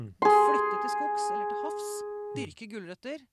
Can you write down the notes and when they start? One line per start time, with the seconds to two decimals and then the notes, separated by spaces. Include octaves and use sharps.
0.22 G#4 C6